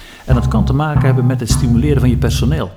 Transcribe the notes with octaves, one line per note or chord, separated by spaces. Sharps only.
C2 B2 G#3
B2 D#3 F#3 G#3
C2 F2 D3 B3